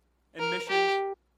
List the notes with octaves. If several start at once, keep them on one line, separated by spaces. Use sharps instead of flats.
A#4
G4